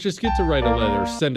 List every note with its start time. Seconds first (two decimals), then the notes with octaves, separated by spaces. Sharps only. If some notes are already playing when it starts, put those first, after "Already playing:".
0.25 B1 G5 A5
0.62 A#3 D5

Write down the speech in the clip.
just get to write a letter, send